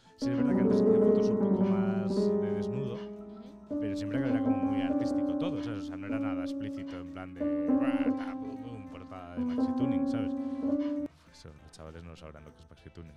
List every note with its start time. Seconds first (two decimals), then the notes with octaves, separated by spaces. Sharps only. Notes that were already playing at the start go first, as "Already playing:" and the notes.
0.22 C#4
0.38 B3
0.49 F#3
0.54 G3
0.64 A3
0.71 G#3
0.86 A3
1.01 G#3
1.08 A3
1.31 G#3
1.41 G3
1.51 F#3
1.61 G3
2.10 G3
2.17 G#3
3.71 D4
4.14 C#4
4.29 C4
4.46 C4
4.63 C#4
4.89 D4
5.00 C#4
5.11 D4
6.09 C#4
7.40 D4
7.68 C4
7.73 C#4
8.06 C4
9.37 B3
9.58 C4
9.81 C#4
10.63 C#4
10.68 D4